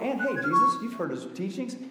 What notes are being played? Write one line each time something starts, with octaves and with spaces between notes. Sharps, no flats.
F#6
C6
G#6
F6
C#6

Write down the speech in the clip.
And hey, Jesus, you've heard his teachings.